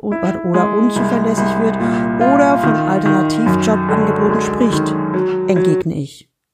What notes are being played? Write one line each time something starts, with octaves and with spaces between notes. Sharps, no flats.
E4
G#3
C2
C2
A#2
F4
D#3
D#3
F#2
D3
G#3
D#3
F#3
F#3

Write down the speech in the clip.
oder unzuverlässig wird oder von Alternativjobangeboten spricht, entgegne ich.